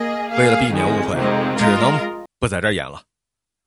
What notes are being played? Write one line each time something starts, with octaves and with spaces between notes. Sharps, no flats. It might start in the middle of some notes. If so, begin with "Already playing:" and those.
Already playing: A#3 G#4 D#5
A#3 G#4 F5
F2 D#3 G#3
F2 C3 D#3 G#3 C4
G#3 F4 A#4 D#5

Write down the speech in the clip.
为了避免误会，只能不在这儿演了。